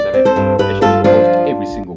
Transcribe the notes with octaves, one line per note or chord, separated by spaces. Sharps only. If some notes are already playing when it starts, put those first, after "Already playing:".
Already playing: D5
C4
A4 C5
G2
G2 G4 B4
G2 F4 A4
F3 D4 F4